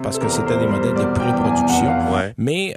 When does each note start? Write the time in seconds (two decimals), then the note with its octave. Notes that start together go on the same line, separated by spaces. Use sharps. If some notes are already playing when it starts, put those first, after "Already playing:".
Already playing: C3
0.14 A4
0.21 E2 A#4
0.46 C5
0.58 G3
0.71 C5
0.96 B2 D5
1.20 G5
1.33 E2
1.44 G#5
1.69 F1 F#5
1.88 F5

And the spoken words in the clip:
parce que c'était des modèles de pré-production. Mais